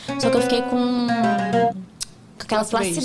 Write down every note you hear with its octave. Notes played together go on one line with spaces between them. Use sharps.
C#4
C4
B3
A#3
G3
G#3
A#3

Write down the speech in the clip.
só que eu fiquei com, com aquela Flacidez.